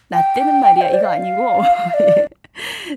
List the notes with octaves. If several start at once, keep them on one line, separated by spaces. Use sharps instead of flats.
G5
C5
D5
F5
D5